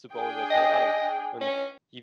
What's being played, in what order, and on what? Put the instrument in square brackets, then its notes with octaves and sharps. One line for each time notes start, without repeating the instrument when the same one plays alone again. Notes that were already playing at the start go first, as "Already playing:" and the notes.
[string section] D4 G#4 G5
[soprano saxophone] D#5
C#4